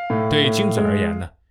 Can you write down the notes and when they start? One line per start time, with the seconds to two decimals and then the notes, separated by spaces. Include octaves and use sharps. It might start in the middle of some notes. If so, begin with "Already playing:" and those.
Already playing: F5
0.10 A2
0.44 A2
0.77 G#3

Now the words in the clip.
对精子而言呢，